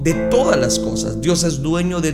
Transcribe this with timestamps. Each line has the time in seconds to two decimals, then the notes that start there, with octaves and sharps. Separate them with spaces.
0.09 A2 E3 A3 C5
0.31 F4
0.42 E4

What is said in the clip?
de todas las cosas. Dios es dueño de